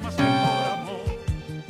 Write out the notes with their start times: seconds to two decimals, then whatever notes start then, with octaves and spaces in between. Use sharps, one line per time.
0.18 C3 G3 C#4 G5